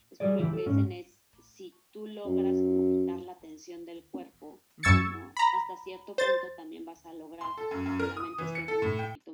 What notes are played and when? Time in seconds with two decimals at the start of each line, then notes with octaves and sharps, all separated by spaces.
0.20 G3 G#4 D5
0.38 C#2 E3 E4 G4
0.53 A4
0.66 G#2 C#4
2.25 F#2
4.83 F#2 C#6 E6 G#6 A6 C#7
5.37 A#5 B5
6.18 C5 A6
7.41 C6
7.57 A4
7.71 F#2
7.86 F#2
7.99 A#4
8.17 D#6
8.38 E3
8.55 C#7
8.68 A4
8.82 A2
8.99 G5